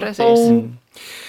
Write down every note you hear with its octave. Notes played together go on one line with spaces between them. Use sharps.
A#3